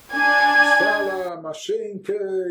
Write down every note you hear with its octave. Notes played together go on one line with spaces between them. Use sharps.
D4 D5 G#5 G#6